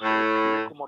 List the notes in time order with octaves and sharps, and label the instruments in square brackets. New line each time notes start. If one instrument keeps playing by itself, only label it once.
[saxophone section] A2